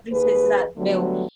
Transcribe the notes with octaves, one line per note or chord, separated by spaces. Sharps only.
D#2 A#3 G#4 B4
D3 F#3 G3 A3 B3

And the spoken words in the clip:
princesa Isabel